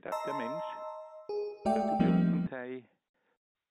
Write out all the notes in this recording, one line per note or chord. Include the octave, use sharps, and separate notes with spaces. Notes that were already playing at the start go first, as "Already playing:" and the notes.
D#5 A5 A#5 C6 E6
G#4
G#3 A3 F#4 D5 E5 G5
F3 G3 A3 A#3 C4 D#4